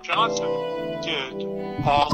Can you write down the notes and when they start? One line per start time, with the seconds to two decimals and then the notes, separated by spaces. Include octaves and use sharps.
0.12 C3 E3 A3 D4 C5
0.40 B4
0.70 E2 D3 A3 E4
1.27 G2 E3 G3
1.55 B3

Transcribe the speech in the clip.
Johnston did all